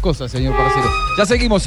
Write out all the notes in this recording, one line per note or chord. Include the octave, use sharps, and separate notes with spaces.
G4 G#4
D#6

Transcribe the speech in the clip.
cosas, señor Parcero. Ya seguimos